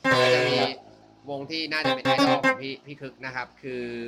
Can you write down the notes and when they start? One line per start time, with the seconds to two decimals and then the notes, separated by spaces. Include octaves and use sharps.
0.04 C4
0.11 B2 B3
1.84 C3 C4
2.05 C3 C4
2.18 C#4
2.26 C3 C4
2.43 C4